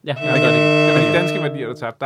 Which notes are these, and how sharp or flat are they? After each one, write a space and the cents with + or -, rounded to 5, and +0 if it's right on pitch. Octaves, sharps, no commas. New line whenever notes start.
D#3 -45 E5 +0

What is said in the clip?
ja, jeg vil gøre det igen. Det var de danske værdier, der tabte.